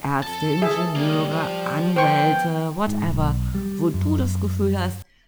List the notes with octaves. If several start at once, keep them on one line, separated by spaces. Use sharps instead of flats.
F2 A4 A5
E3 G#4 E5
C#2 G3 A#3
F3
B3 C5 G5 C#6
G#2
B1
G3
F#2